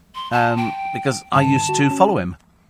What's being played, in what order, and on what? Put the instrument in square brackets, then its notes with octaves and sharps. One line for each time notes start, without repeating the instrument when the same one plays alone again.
[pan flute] C6
A5
G5
[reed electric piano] G2 D3 [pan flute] A5
[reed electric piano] F#4
C#4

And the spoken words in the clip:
um, because I used to follow him.